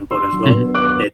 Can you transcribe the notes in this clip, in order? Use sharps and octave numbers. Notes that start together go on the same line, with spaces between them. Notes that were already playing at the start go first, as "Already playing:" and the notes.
D4 C6 E6
F#3
B3
B3 D6 F#6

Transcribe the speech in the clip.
Por eso uh -huh.